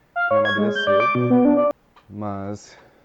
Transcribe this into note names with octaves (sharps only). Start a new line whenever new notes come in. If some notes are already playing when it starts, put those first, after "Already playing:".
F5
C#5
G#6
G#3
G6
D5
D6
B2
B3
D4
D5